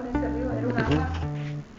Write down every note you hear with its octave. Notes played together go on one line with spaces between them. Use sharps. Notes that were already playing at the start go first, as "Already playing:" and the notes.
C2 D4
A#2
E2
D3